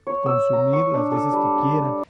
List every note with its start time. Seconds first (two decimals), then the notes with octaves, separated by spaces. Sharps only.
0.07 C#5
0.26 E6
0.53 A#5
0.73 C#6
0.94 D4
1.12 A4
1.33 G3
1.56 A5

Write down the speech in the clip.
consumir las veces que quieran.